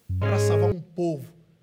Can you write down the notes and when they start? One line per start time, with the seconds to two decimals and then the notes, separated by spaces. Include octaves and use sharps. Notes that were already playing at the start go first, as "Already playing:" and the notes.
0.09 F#2
0.21 G#2 G#3 C#4 G#4